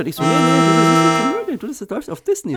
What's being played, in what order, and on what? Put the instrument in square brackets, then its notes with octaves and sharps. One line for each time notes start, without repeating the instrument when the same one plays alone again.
[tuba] E3 [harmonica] A#3 C4 E5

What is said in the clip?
Und ich so, nee, nee, du, das ist eine Komödie, du, das läuft auf Disney,